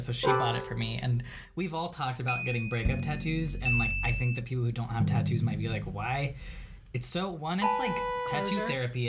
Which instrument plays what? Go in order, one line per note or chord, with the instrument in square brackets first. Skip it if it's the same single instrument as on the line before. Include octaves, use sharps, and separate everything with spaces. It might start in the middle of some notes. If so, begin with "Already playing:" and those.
[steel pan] G4 A4 B4 C5
[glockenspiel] D#7
[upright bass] F#1
[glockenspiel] E7
[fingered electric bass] G#2 D#3 G3
[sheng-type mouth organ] B4 [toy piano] G#5 A5 B5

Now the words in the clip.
So she bought it for me. And we've all talked about getting breakup tattoos. And like, I think the people who don't have tattoos might be like, why? It's so, one, it's like tattoo therapy.